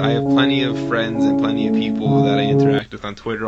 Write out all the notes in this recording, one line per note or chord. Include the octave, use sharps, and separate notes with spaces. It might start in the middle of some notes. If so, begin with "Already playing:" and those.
Already playing: C#3
C#4
E4
C#4
A3
C#3
C#3